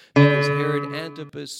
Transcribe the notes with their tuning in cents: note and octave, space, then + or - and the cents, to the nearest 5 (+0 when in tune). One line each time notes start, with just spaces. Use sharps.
D3 -45